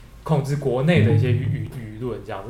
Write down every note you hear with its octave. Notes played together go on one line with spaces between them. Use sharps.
G#2
A2
D3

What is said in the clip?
控制国内的一些舆舆论这样子。